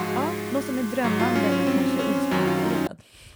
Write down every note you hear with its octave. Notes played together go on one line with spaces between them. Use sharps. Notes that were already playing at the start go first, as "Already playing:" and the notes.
Already playing: G#2 F3 G#3 F4 F#4
G#2 F#3 F#4
F4
C#4
C#4
C4
C#4
F#2 D#3 F#3 C#4
F4
D#4
C#4